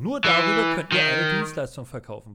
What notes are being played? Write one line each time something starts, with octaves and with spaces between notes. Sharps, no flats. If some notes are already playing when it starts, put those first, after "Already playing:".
E3
D#3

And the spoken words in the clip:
Nur darüber könnt ihr eine Dienstleistung verkaufen.